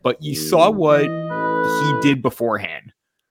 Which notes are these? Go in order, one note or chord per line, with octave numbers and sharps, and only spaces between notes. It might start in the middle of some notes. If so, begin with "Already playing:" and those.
D#2
E3 D#5
A1 B4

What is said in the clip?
But you saw what he did beforehand